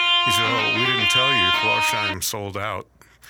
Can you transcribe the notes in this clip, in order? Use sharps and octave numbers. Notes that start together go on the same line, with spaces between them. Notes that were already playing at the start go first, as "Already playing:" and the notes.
Already playing: F4
C4
D#4
F4
G4
F4
D#4